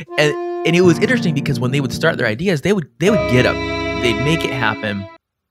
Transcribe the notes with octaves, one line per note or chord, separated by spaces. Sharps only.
F4
A#2 D3 F3
C#2 G2 C#3 E3 E4 D#5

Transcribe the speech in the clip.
and, and it was interesting because when they would start their ideas, they would, they would get them. They'd make it happen,